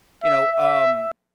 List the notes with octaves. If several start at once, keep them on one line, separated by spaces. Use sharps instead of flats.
E5
E5